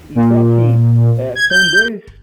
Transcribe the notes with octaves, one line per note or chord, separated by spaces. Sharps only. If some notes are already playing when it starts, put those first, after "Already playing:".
A#2
G#6
G6